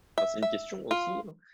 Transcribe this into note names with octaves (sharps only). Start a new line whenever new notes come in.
E5
E5
F4